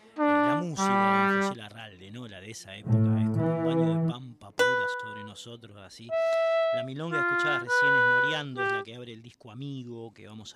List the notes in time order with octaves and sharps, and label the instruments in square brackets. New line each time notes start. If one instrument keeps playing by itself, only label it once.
[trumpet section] D4
G3
[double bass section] A2
E3
[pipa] B4
[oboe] E5
F4
B4
G4